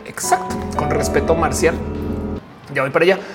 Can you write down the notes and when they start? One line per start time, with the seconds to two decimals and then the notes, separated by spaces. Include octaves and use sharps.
0.23 F#3 F#5 B5
0.49 E1
0.75 E1 D5 F#5
0.93 E5
1.01 D2
1.10 D5
1.22 D5
1.27 F#3 E5
1.54 F#3
1.80 D3
2.05 E1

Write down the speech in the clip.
Exacto. Con respeto marcial. Ya voy para allá.